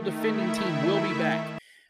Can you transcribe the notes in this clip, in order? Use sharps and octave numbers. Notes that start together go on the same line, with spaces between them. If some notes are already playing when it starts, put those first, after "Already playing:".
Already playing: D#3 A3
E4 E5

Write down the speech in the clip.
defending team will be back.